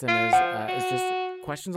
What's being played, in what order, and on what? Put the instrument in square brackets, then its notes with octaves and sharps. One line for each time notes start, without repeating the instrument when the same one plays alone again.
[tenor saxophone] F4
[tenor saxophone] F3 [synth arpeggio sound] F#5
[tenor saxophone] F#4